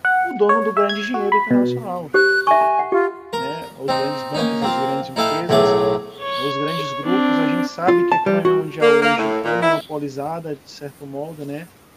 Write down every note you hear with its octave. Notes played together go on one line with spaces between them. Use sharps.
F#5
C#5
E5
G#6
F#4
B5
B2
G4 C5 F#6
E5 G#5 C#6
A#5
F#5
F4 G4
A#4
C4 D#4
A#3 C#4 D#4
A#3 C4 F4
D#4 E4 A4 F5 G5
B1 A2 F#3 A3 G#4 D6
C#5
C4 D4
F4
A5
G3
F#4
A#3
A#3
A2
A#2
E4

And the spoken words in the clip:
o dono do grande dinheiro internacional, né, os grandes bancos, as grandes empresas, os grandes grupos. A gente sabe que a economia mundial hoje é monopolizada, de certo modo, né?